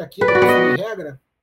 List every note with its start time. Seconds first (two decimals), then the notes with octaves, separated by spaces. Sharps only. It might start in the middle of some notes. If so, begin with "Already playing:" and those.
0.21 B4
0.28 D5
0.35 F#4
0.42 B3
0.49 D#5